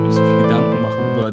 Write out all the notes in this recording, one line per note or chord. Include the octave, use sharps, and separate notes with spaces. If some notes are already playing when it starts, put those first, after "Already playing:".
Already playing: A2 E3
C5
D5
C5
B2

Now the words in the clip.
nicht so viel Gedanken machen über